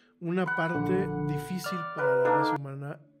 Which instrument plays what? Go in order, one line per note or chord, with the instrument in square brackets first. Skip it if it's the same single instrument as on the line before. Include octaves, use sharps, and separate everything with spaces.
[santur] F#5 B5
[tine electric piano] A#1 D3
D5 F6
[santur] A#4 B4
[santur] A#3 D4 [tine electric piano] D#4 A4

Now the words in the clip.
una parte difícil para la raza humana